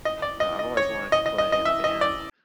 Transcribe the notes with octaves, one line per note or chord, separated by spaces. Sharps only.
D#5
D5
D#5
D#5
C#5
D#5
D#5
D#5
D#5
E5
D#5
D5